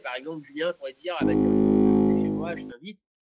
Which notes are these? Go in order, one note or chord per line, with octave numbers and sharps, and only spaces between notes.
G#1